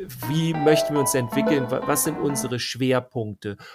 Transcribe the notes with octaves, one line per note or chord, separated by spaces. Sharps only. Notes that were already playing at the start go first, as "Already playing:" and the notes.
D#4
G4
E5
B5
A3
B4
C4
F#3
A3